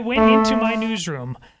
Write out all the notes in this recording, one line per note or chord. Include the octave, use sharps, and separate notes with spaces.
A3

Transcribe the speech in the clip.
went into my newsroom